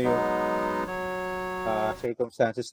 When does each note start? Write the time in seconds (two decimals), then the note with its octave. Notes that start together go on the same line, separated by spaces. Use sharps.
0.04 F#3 G#3 B3 D#4
0.87 F#3 C#5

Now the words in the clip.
yung ah, circumstances